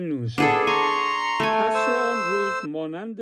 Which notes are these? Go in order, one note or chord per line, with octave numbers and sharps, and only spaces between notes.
B3 D4 G#4 A4
G#5 A#5 C6 C#6
A3 G#5
C5 E6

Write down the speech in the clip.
19 اصر آن روز مانند